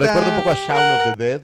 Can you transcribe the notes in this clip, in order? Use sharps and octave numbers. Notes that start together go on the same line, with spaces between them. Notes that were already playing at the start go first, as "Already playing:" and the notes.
G4
A#4 F#5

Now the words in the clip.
recuerda un poco a Shaun of the Dead,